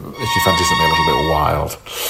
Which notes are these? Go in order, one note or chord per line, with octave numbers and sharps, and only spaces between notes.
A#5 C#6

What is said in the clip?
if you fancy something a little bit wild.